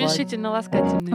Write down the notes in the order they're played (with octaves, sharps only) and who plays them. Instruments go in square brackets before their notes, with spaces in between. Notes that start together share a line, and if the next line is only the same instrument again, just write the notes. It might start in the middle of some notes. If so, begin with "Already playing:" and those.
Already playing: [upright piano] B2 [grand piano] F#3
[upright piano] E2 D#3 G#3 C#4 [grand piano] F#3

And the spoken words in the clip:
Уменьшительно-ласкательные.